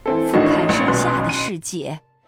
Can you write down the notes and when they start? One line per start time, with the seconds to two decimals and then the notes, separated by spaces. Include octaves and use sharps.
0.06 E3 C4 A4
0.34 A1 A2 D#3 D4 F#4 D#5
0.69 A#1
0.88 B1 B2 B3 C#4 C6 F#6
1.29 D#7